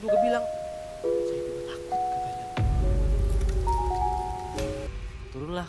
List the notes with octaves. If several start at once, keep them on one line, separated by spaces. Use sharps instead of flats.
D#5
F5
F4 G#4 B4
F#5
D#4 F#4 C#5
A#5
G#5
F#5
G#5
D#4 G#4 C#5